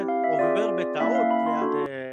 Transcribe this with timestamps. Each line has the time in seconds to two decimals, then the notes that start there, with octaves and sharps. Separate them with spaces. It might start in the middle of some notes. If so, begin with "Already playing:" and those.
Already playing: C4 E4 G4
0.08 F5
0.24 E5
0.39 C4 F4 G#4 D5
1.00 A#3 C#4 E4 E5
1.15 F5
1.31 B5
1.46 C6
1.61 D4 F#4 A4